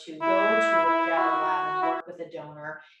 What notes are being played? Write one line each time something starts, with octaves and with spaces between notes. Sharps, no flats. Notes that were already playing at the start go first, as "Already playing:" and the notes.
E4
E4
F#4
E4